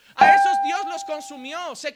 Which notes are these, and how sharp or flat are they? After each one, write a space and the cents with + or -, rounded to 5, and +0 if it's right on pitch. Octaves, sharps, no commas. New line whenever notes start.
G5 +20